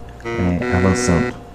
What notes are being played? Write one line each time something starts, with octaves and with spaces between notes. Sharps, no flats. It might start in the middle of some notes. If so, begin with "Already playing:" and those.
A#2
B2